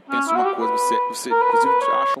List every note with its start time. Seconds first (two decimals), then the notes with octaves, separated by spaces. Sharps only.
0.10 C#4
0.28 E4
0.36 F#4
0.45 G4
0.62 B4
1.31 A#4
1.42 B4
1.53 A#4
1.65 B4
1.82 C#5